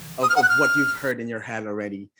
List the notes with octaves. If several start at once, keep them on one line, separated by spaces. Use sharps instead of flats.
D#6
F6
F#5
F#6
F6